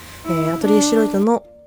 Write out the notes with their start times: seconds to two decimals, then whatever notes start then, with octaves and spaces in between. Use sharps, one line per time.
0.25 E4
0.64 D4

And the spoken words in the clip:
えー、アトリエシロイトの